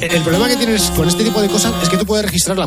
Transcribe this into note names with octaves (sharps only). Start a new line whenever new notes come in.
F3 C5
C#4 C#5
C4
F3
F3
C4
F3 C#5
C#5
F3
D#5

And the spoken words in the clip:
El problema que tienes con este tipo de cosas es que tú puedes registrar la